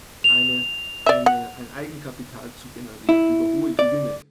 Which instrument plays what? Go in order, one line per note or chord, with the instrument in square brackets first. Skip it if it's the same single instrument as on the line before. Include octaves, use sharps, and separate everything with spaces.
[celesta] F7
[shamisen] D5 E5
F#5
[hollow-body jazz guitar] E4
D5